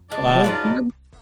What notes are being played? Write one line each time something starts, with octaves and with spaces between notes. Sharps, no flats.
G#3 D5 A5
F#3 G#3 C#4 D#4 F4 B4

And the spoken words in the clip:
Wow. No, no-